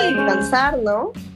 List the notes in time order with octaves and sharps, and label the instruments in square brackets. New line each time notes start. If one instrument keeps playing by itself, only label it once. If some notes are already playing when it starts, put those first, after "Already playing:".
Already playing: [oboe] C5
[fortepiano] G#3 C#4